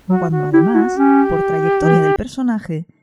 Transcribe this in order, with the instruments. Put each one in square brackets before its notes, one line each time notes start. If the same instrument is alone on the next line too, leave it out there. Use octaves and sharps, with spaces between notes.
[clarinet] F#3 [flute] F#4
[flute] F#4
[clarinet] E4 [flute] G4
[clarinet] E4 [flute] F#4
[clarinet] C#4 [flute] G4
[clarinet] E3